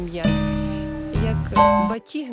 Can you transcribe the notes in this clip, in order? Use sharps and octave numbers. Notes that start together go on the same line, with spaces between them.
D#1 D3 G#3 D#4 D5
E1 A#1 D#2
G#3 D5 F#5 A5 C6